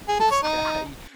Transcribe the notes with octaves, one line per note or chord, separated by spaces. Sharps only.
G#4
A4
C#5
D#4